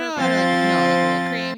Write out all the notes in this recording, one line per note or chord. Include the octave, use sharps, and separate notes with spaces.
F3 C4 F4 A6